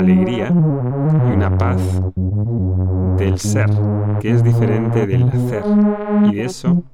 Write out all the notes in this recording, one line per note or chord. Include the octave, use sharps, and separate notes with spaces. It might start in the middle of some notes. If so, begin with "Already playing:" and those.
Already playing: F#3
F3
D#3
C#3
B2
C#3
D#3
B2
F#2
F#2
G#2
A#2
F#2
G#2
A#2
B2
B2
G#3
F#3
F3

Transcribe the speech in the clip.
alegría y una paz del ser, que es diferente del hacer. Y de eso,